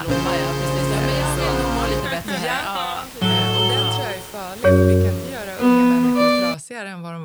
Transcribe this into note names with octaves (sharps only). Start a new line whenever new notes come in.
A#1 C#3 C5
A2 F#3 A4 G7
F#2 G#4 C#5
B3
D5